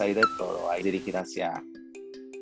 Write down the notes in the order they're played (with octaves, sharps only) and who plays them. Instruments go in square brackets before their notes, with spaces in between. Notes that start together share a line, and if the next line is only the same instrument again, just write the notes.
[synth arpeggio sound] E6